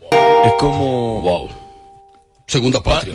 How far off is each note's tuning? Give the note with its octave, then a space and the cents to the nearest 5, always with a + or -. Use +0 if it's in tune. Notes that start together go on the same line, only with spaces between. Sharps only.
G4 +10 A#4 +0 F5 +0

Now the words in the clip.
es como... Wow. Segunda patria.